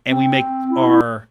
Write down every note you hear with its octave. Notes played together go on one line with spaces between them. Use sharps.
C4
E4